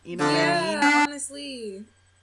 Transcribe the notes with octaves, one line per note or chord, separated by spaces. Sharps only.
D3
D4